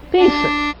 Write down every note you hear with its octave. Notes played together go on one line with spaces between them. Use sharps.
D4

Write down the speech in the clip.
Pensa.